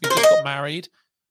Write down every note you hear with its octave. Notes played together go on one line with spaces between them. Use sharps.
A#4
C5
A#3
D#5